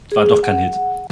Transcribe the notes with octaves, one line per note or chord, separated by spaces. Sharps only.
G#4
F#5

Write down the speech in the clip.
War doch kein Hit.